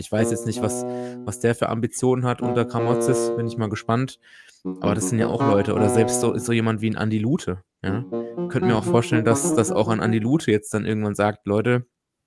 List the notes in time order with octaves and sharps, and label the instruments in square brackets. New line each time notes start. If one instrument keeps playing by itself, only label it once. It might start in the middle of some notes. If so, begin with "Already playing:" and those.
[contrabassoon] A#2
B2
B2
A#2
F#2
F2
F#2
A#2
C#3
B2
F#2
A#2
F3
F#3
F3
D#3
C#3
F3
D#3
F#3
F3
F#3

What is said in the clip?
Ich weiß jetzt nicht, was, was der für Ambitionen hat unter Kramotzes, bin ich mal gespannt. Aber das sind ja auch Leute, oder selbst so, so jemand wie ein Andi Lute, ja. Ich könnte mir mhm. auch vorstellen, dass, dass auch ein Andi Lute jetzt dann irgendwann sagt, Leute,